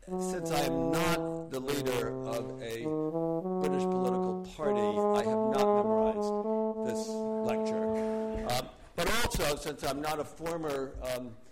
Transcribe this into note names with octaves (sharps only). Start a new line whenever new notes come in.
F#3
E3
C3
D#3
E3
F#3
G#3
G#3
A3
G#3
A3
G#3
A3
A3
A3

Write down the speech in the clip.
since I am not the leader of a British political party, I have not memorized this lecture. Um, but also, since I'm not a former um,